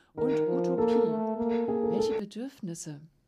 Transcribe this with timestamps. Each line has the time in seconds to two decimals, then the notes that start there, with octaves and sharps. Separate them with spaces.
0.17 D#3 A#4
0.47 F3
0.78 A#3 A4
1.07 A3
1.37 A#3
1.68 A#3 G#4
1.83 A4
1.98 A4